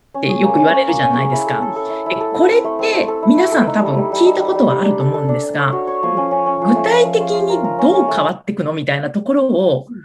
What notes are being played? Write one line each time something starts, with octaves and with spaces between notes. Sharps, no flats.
C#4
G#4
A#3
C#4
C#4
A#3
C#4
G#4
E4
A4
A4
A4
E4
E4
A4
E4
C4
A3
C4
A4
A4
E4
E4
A4
D#4
G3
G3
G3
D#4
G3
G3
G3
D4
A4
A4
D4
D4
C#5
F#4
C#5
F3
C#4
C#4
C#4
F3
A3
F3
F3
F4
F4
A#4
A#4
C#4
C#4
A3